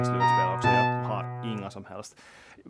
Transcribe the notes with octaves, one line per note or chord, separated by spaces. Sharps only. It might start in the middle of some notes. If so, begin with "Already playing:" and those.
Already playing: B2
A#5
B2 A5